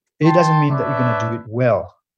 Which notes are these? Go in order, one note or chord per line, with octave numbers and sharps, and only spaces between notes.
G5 A5 C6
D4 B4 C#5 E5